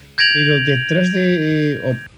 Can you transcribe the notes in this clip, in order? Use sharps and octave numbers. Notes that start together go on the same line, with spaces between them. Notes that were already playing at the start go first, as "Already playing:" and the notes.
G6 G#6 A#6 D7 F7 F#7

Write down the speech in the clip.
Pero detrás de, eh,